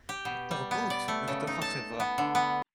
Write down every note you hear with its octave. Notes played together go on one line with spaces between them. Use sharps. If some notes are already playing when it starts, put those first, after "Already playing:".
G4
B2
G3
B3
D5
A3
C#3
D#4
A5
B3
D3
B3